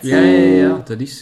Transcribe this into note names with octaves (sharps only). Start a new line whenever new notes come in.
F#2